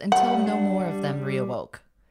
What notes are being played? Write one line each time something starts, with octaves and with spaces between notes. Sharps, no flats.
G3 F#5
D4
G3
G3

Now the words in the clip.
until no more of them reawoke.